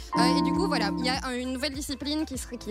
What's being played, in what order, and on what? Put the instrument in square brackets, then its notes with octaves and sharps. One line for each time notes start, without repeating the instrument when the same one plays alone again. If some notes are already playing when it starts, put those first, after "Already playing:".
[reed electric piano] F3 D4 E4 A#5 C6